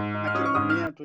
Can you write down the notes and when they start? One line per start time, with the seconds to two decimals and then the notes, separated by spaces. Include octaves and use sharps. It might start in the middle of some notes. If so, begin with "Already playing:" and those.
Already playing: G#2
0.14 D#4
0.27 F6
0.35 C#4 D#6
0.45 C#6
0.55 G#2 D#6
0.70 F6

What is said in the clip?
naquele momento,